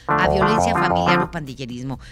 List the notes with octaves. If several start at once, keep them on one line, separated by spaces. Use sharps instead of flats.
D3 F3 A3 D4
D2
D3 F3 A3 D4
F2
D3 F3 C4 F4
F2
D3 F3 C4 F4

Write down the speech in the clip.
a violencia familiar o pandillerismo.